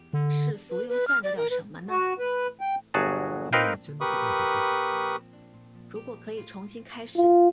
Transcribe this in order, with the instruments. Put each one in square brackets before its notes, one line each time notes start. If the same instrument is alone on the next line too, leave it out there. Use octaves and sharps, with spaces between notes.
[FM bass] D3
[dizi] B4
B4
F6
D5
A#4
B4
[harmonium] F#4
B4
G5
[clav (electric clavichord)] G1 F#3 F#4 G#4 A5
C4 D#4 A#4 B4 F5 G5
[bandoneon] G4 A#4 B4 B5 C#6 D#6
[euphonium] F4